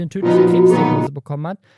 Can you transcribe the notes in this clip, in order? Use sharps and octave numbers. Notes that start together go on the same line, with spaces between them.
A#2 F3 B3 D#4 F4
F#4
F4
F#4
A#2 F#3 B3 D#4 G#4